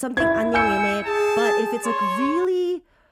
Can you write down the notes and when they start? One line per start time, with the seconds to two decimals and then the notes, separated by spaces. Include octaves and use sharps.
0.17 E4 G#6
0.54 G#5 E6 G6 C#7
1.06 G#4 A5
1.85 C#5 C6